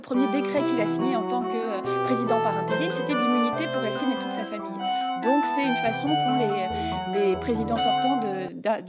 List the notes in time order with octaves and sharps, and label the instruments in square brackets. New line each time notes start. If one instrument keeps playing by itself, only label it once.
[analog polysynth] G3 [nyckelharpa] G4
[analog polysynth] B3
[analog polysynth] C3 [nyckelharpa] E4
[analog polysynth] E3
[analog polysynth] F#3 [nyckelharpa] F#4
[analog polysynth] F#3
[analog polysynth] A3 [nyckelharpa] F#4
[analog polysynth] C4
[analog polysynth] B2 [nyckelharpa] G4
[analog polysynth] B2
[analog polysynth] E3 [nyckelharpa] A4
[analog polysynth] E3
[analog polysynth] F#3 [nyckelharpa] C5
[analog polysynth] B3
[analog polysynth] D4 [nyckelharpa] D5
[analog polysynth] A3
[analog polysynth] C3 [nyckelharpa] C5
[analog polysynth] C4
B3
G3
E4
G3
[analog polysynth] C4 [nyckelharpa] F#5
[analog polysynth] C4
[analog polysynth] E4 [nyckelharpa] A5
[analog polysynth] B3
[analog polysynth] E3 [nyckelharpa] G5
[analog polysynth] C3
[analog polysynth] D3 [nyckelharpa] F#5
[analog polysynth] A3
[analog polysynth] A3 [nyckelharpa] F#5
[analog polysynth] E2
F#3
E4
E2
D3
[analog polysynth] C4 [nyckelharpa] F#5
[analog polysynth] C4
D3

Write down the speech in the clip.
premier décret qu'il a signé en tant que président par intérim, c'était l'immunité pour Eltsine et toute sa famille. Donc, c'est une façon qu'ont les, présidents sortants de